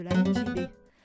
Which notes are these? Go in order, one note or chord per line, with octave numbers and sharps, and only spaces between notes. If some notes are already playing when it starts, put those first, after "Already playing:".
F3
F#3
G3
B3
B3
C4